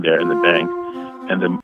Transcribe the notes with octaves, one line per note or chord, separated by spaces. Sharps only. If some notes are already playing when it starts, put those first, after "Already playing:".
F4
F4
C4
C4
B3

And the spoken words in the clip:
there in the bank and the